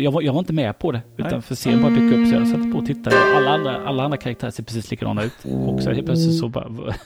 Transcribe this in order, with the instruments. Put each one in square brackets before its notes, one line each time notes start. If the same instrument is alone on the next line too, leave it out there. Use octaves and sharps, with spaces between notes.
[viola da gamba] A#3
[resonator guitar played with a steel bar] G#3 G4 C5 D5
[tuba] C2
E3